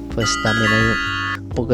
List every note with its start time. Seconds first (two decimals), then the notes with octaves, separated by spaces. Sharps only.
0.20 D#6 F6 B6 F#7
0.45 F6 F#6 G#6 G7
0.64 C#6 G#6 A6 B6 F7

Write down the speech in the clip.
pues también hay un poco